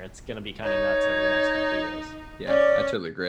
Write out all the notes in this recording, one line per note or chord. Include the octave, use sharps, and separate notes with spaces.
D#4 C#5
C#4 D5